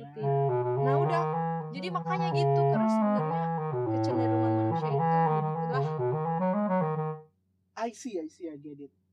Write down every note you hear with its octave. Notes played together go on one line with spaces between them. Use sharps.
C#3
B2
B2
C#3
D#3
E3
D#3
F#3
E3
E3
E3
C#3
A3
G#3
D#3
E3
D#3
B2
A2
B2
A2
E3
D#3
C#3
E3
D#3
D#3
E3
C#3
D#3
B2
D#3
E3
F#3
G#3
F#3
D#3
D#3